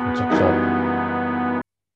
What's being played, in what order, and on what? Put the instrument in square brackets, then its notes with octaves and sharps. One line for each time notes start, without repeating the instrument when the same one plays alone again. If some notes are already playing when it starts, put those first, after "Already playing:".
Already playing: [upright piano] E2 B2 [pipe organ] B3
[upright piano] F#1 F#2 E3 G3 D#4